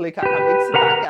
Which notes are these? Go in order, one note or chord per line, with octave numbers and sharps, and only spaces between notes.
G4 B4
A#4 B4 F#5 A#5 B5